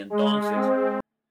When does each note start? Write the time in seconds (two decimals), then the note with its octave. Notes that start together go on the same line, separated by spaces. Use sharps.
0.10 G#3
0.56 C4